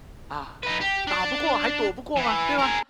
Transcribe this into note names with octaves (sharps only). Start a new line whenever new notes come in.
D#4 B4
G4
D4 D5
E3
G#4 A#4